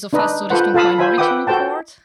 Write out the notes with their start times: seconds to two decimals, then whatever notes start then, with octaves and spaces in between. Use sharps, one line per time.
0.13 D4 D#4 B4 D#5
0.50 F4 A4 B4 C5 F#5
0.74 F4 A4 F5 A5 B5 D#6
0.98 F4 C5 E5 G#5 B5
1.18 B4 E5 F#5 G5 D6 D#6
1.47 F#4 A4 C5 G5 A5